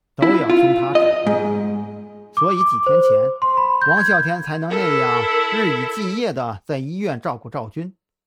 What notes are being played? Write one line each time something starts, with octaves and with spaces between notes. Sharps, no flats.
E4
F4
D#5
G#2
D6
D6
C5
C6
B5
G6
G#6
E4 A4 A#4